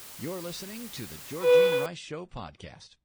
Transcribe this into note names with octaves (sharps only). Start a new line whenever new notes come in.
B4